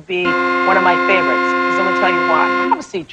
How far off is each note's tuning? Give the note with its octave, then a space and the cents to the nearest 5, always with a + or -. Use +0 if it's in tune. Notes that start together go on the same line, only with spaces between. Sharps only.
C4 +30 F4 +25 C5 +0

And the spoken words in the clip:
be one of my favorites, because I'm going to tell you why. Have a seat,